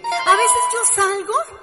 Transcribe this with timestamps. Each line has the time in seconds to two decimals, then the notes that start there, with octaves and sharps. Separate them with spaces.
0.04 A#5
0.12 F5
0.19 C6
0.27 E5
0.34 B5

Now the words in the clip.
a veces yo salgo